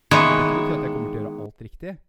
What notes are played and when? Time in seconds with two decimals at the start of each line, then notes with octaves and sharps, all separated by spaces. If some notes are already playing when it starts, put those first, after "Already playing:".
0.11 D#3 E3 G#3 A#3 B3 C#5